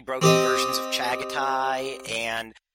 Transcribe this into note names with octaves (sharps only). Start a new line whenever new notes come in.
C4 G4 D#5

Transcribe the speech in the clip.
broken versions of Chagatai and